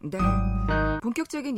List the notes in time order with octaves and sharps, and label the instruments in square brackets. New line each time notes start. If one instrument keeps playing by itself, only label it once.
[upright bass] G#1 E4 [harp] F#3 G3 [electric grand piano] D#6
[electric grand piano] D#3 D#4 [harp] A#5 F#6 G6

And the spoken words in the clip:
네. 본격적인